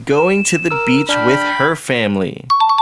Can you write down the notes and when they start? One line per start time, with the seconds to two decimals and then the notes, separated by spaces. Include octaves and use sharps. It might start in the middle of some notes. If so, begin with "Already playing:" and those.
0.16 E7
0.71 A#4 E6
1.09 D4 G5 B5 F6